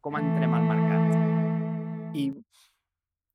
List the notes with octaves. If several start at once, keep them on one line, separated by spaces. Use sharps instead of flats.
E3 A3